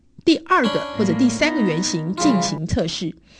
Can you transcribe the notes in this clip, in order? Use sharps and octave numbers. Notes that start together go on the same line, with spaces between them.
C#4 D4 B5
A2 A#3
B3 D#4
C#3 E3 G3 F4